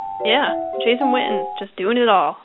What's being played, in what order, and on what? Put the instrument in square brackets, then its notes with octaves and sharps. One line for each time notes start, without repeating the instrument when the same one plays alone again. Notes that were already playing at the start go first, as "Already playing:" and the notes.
Already playing: [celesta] G5 A5
F#4 B4 D5
E4 E5 F#5
G4 C5
D4 F#5 G#5
G4 C5